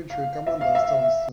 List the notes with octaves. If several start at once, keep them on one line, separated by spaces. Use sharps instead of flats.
F5
E5
F5
E5